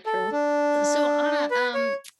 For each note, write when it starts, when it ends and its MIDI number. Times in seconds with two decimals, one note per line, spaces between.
0.06 0.29 69
0.32 1.45 62
1.51 1.68 71
1.74 1.94 73